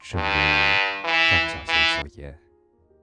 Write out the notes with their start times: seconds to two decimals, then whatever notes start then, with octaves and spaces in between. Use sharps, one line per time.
0.15 G2
1.04 E3
1.69 E3